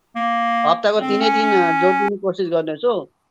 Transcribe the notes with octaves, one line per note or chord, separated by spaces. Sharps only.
A#3
C4
C#4
C#4